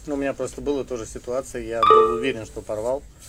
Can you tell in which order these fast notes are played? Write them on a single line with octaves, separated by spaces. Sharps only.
D6 D#6 A4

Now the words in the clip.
Ну, у меня просто была тоже ситуация, я был уверен, что порвал,